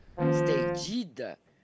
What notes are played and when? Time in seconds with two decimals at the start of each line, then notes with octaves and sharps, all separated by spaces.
0.19 D#3 F3 A#3 C#4